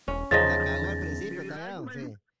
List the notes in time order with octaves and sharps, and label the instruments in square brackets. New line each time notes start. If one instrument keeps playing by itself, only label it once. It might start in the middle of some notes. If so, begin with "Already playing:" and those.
[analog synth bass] E1 [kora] C#4
[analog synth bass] E2 [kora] C#3 F3 D#4 [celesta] A6 A#6